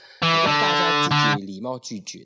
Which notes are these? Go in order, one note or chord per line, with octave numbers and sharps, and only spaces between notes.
E3
D3
D3